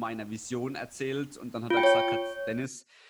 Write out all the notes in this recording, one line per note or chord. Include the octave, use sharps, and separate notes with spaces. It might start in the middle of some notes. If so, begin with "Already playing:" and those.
F4
G5
C#5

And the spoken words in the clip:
meiner Vision erzählt. Und dann hat er gesagt, hat, Dennis,